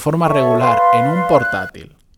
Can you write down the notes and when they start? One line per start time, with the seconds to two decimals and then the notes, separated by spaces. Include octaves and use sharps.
0.25 A4 C#5 E5 C#6
0.59 B4 D5 F5 C6
1.38 F#6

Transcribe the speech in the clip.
forma regular en un portátil,